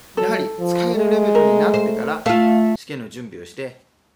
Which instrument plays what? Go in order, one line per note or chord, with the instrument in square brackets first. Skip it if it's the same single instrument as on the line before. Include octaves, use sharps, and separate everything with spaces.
[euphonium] F#3 [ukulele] A4
[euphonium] F3
[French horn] G#3 [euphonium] A3
[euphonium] A3 [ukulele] A#4
[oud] C5
[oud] A3 F4 [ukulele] F5